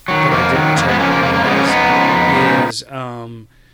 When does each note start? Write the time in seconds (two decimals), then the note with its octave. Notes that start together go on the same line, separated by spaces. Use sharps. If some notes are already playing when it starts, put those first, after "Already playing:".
0.08 D#3 F#3
0.31 F2 A#3
0.54 D#3 F#3
0.76 F2 A#3
0.88 G#3 B3
0.99 C#3 F3 A#3 C#4
1.11 A#3
1.21 F2 A#3
1.33 A#3
1.44 C#3 F3 G#3 B3
1.56 A#3 C#4
1.67 F2 B3 D#4
1.90 C#3 F3
2.12 F2
2.35 C#3 F3